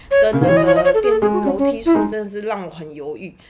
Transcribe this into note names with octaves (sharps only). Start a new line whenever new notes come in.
C#5
C#3
D#3 C5
E3 C#5
D#5
C#5
D#5
C#5
A4
G#4
A4
G#3 G#4
F#4
C#4
C#4
E4
G#3 D#4